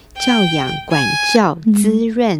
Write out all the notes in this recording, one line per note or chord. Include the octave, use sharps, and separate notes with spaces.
G5
G#5